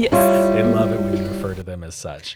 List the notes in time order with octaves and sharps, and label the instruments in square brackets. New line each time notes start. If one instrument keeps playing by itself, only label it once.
[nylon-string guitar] G3 E4 F4 C#5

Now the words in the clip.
Yes. They love it when you refer to them as such.